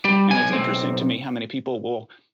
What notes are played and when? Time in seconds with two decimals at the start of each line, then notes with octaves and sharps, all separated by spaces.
0.05 G3
0.30 B1 G#5
0.49 B1 C4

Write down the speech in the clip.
And it's interesting to me how many people will